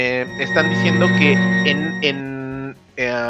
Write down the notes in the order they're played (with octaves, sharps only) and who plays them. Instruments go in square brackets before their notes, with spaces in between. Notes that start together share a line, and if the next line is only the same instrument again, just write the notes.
[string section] A#2 F#3 A#6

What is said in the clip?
están diciendo que en, en